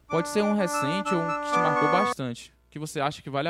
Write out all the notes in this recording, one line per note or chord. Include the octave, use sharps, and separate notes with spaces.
D4 D6
D6
D4
E6
D4 E6
E6
B3 D6
C#6